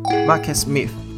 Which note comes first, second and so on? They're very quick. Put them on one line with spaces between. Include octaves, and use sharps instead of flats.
G5 F#5 E4 G#4